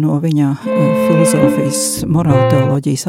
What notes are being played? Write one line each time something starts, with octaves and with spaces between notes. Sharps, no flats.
A3 C5
D4
A1
A#2 C4